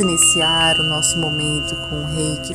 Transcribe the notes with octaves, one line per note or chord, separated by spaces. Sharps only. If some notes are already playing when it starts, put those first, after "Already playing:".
D#6 F7
F7
F#6 F#7
F7
D#6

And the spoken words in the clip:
iniciar o nosso momento com o Reiki